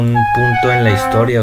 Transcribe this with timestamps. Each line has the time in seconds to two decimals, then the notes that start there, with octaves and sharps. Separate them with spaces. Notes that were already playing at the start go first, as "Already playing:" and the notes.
0.15 G#5
0.52 F#5
0.86 C4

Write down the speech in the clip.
un punto en la historia.